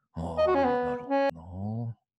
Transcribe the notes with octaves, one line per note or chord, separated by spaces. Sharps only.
D#5
F#4
C#4
B3
C#4